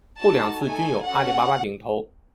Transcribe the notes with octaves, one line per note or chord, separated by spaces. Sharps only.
D#4 F#4 A4 A5
A3 D#4 A4 G#5
C#4 F#4 A4 F#5